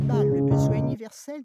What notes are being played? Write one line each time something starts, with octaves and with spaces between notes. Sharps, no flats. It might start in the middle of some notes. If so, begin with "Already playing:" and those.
Already playing: C#2
G#3
C#3
C#2
C#2